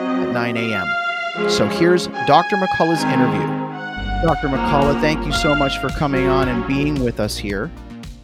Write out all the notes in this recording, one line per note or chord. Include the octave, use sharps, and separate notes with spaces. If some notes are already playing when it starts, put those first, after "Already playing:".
Already playing: F#3 C4 D#5
F5
F3 G#3 C#4
G#5
D#3 G#3 C4
F#5
F3 A#3 C#4
F5
F#3 C#4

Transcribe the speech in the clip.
at 9 a.m so here's dr mccullough's interview Dr. McCullough, thank you so much for coming on and being with us here.